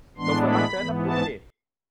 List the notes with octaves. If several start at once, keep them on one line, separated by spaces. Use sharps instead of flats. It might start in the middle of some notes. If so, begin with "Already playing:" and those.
A2 E3 G#3 B3 D4 C6
B5
G#2 E3 B3
A5